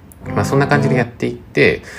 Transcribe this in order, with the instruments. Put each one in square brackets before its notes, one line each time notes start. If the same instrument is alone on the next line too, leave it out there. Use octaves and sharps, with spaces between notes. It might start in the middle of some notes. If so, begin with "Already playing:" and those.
[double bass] G1 C4
[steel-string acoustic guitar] A2 [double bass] D3 B3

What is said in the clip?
まあそんな感じでやっていって、